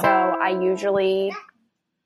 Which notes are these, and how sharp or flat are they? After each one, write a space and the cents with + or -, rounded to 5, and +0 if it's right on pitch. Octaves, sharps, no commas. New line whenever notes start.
E4 +0 C5 +0